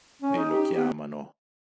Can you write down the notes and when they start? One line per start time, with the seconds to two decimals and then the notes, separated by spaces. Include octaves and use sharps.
0.22 C#4
0.37 D#4
0.51 G4
0.77 B3